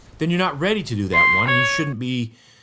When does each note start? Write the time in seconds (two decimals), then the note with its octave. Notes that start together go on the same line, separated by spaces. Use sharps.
1.14 C6
1.48 C#5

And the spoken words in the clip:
then you're not ready to do that one and you shouldn't be